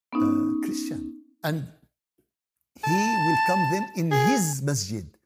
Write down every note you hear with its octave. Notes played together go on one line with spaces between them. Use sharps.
B3 C#4 D#4
A5
G#4